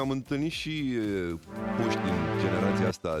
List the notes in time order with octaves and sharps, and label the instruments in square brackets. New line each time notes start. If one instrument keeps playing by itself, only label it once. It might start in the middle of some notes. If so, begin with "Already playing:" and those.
[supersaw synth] A2 G3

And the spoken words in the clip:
am întâlnit și e, puși din generația asta